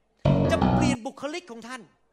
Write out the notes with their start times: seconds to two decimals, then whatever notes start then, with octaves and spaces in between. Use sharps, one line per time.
0.25 F#1
0.44 F2
0.61 B1